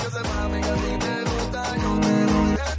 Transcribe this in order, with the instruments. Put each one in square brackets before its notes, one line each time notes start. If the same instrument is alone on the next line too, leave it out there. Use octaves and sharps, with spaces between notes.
[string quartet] G3 B3 D#4
D#3 G#3 B3 D#4 A#4